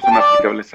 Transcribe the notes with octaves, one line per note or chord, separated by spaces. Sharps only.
G5
A5
D5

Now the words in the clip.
son aplicables